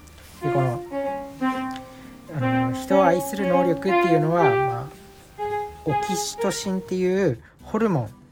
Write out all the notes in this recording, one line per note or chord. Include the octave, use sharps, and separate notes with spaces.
F4
C#4
C4
C4
C#4
C#4
F4
G4
G#4
G#4
A#4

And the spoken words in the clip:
でこのあの人を愛する能力っていうのは、まあ、オキシトシンっていうホルモ